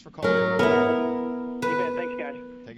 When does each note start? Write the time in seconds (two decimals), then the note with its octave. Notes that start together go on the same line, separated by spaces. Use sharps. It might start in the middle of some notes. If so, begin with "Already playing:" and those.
0.23 F#3 A#4
0.59 B3 E4 A#4
1.62 B4